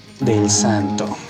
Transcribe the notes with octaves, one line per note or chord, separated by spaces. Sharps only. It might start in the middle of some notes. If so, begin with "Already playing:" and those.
G#2
G#2
G#2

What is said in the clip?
del santo.